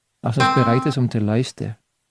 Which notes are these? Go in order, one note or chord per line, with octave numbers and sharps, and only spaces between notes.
C4